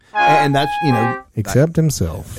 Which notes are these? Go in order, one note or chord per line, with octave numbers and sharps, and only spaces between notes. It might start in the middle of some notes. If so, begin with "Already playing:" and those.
G#3 C#4 F4 G#5
G#5
C4 G4